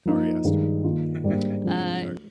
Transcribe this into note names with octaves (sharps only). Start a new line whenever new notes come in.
F3 A#3 D#4
G2 D#3 G#3 D#4
D#3 A#3 F4
G#2 G3 A#3 D4
C3 F3 G#3 D4